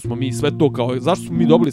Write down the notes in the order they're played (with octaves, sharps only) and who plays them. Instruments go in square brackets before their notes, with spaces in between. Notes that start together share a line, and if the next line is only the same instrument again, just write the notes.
[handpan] A#2 F4
A#3
F3
A#2
A#2
A#3
C4
D3 A#3